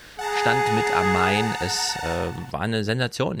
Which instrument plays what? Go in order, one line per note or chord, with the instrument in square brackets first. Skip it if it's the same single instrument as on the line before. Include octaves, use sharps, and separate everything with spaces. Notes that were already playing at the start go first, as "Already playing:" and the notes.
[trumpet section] G#4 [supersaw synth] F#5 A5 A#5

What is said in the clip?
stand mit am Main. Es äh, war eine Sensation.